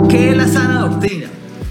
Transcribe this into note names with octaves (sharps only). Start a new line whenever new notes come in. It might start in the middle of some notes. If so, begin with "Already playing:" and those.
Already playing: G#2 E3 G3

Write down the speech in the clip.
¿Qué es la sana doctrina?